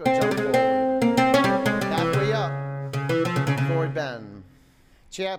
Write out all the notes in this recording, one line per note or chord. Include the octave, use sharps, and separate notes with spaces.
C4
G#3
G3
G#3
C4
A#3
C4
C#4
G3
G#3
G3
E3
C#3
C#3
E3
F3
C#3
C#3
C#3